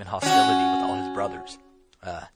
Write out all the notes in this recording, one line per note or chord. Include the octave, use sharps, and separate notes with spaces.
C#4 F#4